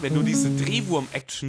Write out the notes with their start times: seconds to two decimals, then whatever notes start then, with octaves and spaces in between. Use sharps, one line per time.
0.10 D#3
0.22 A3
0.33 C#4
0.44 C#3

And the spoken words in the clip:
Wenn du diese Drehwurm-Action